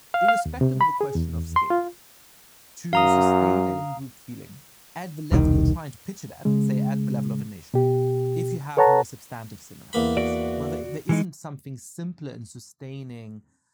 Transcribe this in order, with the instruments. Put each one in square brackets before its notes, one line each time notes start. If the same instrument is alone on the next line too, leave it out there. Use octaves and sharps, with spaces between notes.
[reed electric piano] F5
F5
D#2
C3
B5
G#4
E2
C6
F4
[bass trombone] F#2 [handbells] F5 A#5 D#6
[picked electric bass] E1 C2 A#2 D#3
[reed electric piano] C#3 G#3
B2 G4
A4 B4 C#5 F#5 A5 A#5
[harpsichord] E2 A#3 B5
[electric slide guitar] F#4 D5
E3 G#3 D#4